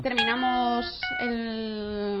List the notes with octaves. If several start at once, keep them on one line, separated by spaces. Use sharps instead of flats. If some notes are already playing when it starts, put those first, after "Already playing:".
G#5
F4
F#5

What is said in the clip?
Terminamos